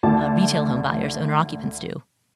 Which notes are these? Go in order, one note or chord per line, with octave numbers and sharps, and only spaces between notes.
D2 D#3 A3 D5 A5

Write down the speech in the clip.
uh, retail home buyers, owner occupants do.